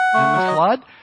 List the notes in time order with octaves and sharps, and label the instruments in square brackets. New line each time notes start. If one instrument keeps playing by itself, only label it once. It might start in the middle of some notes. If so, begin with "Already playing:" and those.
Already playing: [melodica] F#5
A3
F#3
D#5